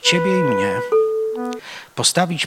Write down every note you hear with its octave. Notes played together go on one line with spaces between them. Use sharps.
B4
A4
B3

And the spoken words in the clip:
Ciebie i mnie, postawić